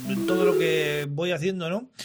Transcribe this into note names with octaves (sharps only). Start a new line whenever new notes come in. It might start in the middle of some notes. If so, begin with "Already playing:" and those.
G3
E4
A4
G#4
F#4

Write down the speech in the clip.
todo lo que voy haciendo, ¿no?